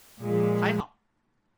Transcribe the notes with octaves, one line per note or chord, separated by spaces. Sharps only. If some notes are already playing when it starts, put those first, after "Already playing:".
A#2 F3 G#3